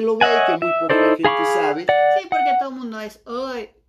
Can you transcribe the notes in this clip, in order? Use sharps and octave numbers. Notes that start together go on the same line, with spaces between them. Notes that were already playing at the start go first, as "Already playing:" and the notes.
C#5 D#5 E5 F#5 G#5
E5
D#4 E4 A4 C5 D5
G#4 F5 B5 C#6 D6
D5 F#5
F#5